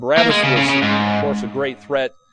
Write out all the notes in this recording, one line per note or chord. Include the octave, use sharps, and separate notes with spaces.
A#3
G#3
C#3
C#3
C#3
G#2